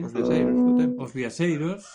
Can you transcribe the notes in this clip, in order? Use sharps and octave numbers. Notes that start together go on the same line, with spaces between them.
B1
B3